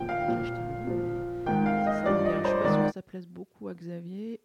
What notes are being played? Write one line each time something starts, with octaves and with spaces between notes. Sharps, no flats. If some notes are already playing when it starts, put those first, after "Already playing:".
Already playing: A#2 F3 G5
F5
A#2 F3
A#2 F3
G#2 D#3 G5
F5
D#5
G2 F3 D5
D#5
C5
G#2 D#3 D5